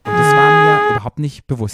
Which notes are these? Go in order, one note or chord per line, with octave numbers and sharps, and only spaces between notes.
G#4